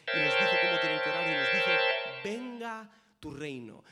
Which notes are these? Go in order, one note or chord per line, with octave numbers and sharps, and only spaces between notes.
A#4 C5 C#5 E5 G5 A5